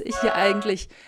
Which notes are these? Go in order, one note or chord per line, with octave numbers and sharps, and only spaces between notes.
C#5 E5 F#5